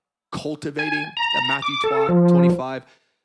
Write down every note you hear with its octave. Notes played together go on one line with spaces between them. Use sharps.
G#5
A#5
D6
A4
F3